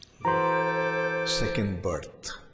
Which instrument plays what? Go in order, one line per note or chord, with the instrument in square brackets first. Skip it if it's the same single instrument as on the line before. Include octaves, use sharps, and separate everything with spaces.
[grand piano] E3 F#4 B4 [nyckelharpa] A4 D6 [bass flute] C5 [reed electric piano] A#5 C6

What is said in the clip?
Second birth